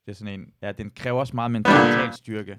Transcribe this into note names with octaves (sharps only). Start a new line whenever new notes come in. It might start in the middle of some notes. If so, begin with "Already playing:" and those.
A#2 D3 G3 B3 D4